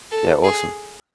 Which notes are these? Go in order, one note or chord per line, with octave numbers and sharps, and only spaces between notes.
A4
G#4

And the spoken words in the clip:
Yeah, awesome.